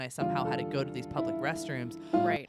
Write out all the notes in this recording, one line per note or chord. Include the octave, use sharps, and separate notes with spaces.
E2 D3 G3 F4
A4
E4
A2 G3 F4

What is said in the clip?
i somehow had to go to these public restrooms Right.